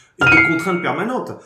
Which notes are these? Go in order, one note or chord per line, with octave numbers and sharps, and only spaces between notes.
F6
D#7
C#7
C7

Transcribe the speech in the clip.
et de contraintes permanentes.